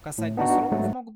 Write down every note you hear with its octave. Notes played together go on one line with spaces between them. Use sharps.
A2
B3 D4 D#4 F#4
G#2 F#3 G#3 A3